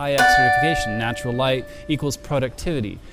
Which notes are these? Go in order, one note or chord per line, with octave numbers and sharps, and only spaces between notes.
D5 F#5